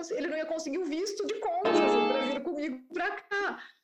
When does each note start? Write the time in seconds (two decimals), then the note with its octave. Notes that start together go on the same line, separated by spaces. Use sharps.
1.65 G#3 A#3 D#4 F4 G#4 A4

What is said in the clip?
ele não ia conseguir o visto de cônjuge para vir comigo para cá.